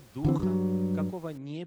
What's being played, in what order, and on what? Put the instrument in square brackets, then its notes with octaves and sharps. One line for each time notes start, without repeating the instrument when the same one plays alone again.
[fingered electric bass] D3 E3 C4
G2 F#3